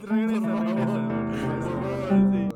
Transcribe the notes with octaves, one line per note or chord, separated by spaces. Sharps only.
A3
E3
C3
E2
C3
C4
G3